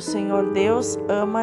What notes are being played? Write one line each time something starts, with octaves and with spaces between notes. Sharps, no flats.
D#4
G#4
A4